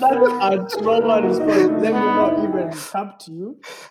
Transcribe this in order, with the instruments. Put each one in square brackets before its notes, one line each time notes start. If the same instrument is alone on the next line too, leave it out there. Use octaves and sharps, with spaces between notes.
[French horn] B3 [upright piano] A#4
[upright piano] G#4
A4
A#4
[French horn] A#3 [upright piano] B4
[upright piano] F#4
D#4
D4
A3
[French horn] B3 [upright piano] D4
[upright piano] D#4
E4
D#4
G4
G#4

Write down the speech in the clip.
that's a trauma response. Let me not even tap to you.